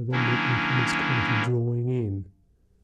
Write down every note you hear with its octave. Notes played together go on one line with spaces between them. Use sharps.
D#3 F#3 A#3 C#4 D4 E4